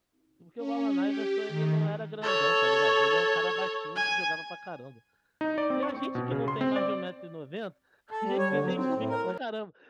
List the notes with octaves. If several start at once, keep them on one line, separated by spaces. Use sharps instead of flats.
C#4
G4
D#3
A4 C#5
G#5
D#4
D5
C4
C#6
C4
B2
C#3
C6
C4
D5
A4
G3
C#5
D3
F#3
C4
A2
A#4
F#3